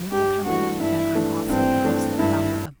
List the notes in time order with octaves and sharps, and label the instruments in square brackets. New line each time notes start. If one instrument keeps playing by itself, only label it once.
[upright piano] G2 [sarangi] G4
[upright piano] E3 A3 D4 [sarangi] F#4
[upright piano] G2 [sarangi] E4
[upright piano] E3 A3 D4
[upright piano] G2 [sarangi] C4
[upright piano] E3 A3 D4
[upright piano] G2 [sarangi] E4